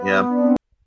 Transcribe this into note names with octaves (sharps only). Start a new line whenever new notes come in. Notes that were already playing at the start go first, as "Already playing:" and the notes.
Already playing: B3
D4
C4